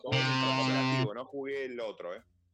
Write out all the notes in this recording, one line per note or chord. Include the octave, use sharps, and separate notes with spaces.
C3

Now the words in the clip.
jugué en mi Lo casa. cooperativo, no jugué el otro, ¿eh?